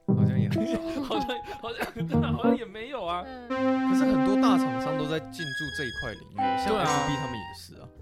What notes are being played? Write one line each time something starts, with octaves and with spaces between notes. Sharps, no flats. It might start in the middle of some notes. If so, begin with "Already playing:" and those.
G#2 B2 D#3 G3
E4 E5
G#5
E3
F2 D#3 A#3
A#3 C#4 B4
C4
G#6
C4 B4 G5
C4 B4 A#5 C#6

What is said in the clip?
好像也很少， 好像好像对啊，好像也没有啊。嗯。可是很多大厂商都在进驻这一块领域，像 FB 他们也是啊。